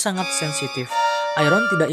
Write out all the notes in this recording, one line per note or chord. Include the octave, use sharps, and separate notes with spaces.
C#4 D6 D#6
D5 F5 A#5
D6 F6